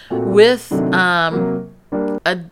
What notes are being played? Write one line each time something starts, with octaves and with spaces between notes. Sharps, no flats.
A#2 A3 C4 F#4
C3 D#3 F#3 A3 D4
C3 F#3 A#3
G3 A#3 D4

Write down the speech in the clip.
with um a